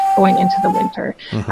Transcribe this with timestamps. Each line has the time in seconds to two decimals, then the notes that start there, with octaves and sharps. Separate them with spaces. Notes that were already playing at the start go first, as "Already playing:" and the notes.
Already playing: G5
0.64 G#5
0.73 A5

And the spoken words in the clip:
going into the winter. Mm-hmm.